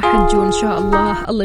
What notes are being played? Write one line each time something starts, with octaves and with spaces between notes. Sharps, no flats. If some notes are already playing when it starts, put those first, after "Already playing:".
F4 G#4
D#4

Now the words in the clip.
حجوا إن شاء الله الله